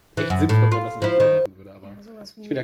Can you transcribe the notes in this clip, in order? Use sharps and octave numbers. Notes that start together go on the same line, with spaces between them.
E3
F#2
A2
F4
F3 E4
D#3